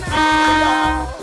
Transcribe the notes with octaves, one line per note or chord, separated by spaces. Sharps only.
D#4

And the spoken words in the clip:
3D, yeah.